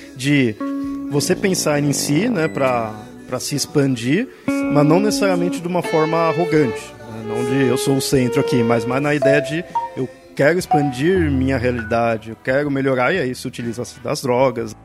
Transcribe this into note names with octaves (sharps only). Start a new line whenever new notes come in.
C#4
A#1
G1
G2 B6
C#4
A4
G#4
A#4
E5
A#5
F#5
F2
F#6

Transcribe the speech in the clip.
de você pensar em si, né, para se expandir, mas não necessariamente de uma forma arrogante. Né? Não de eu sou o centro aqui, mas mais na ideia de eu quero expandir minha realidade, eu quero melhorar, e aí se utiliza das drogas.